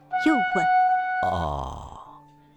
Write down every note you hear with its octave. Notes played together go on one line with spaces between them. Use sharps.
F#5
F#5
F#5